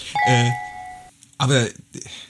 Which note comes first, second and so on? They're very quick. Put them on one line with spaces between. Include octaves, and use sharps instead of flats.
G#5 B6 F#5